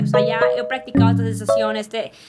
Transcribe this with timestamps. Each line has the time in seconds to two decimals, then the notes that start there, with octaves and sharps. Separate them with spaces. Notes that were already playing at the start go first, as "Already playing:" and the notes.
Already playing: C#3 E3 G#3
0.14 B4 D#5
0.41 B4 D#5
0.95 A2 F#3 C#4
1.49 C#5 E5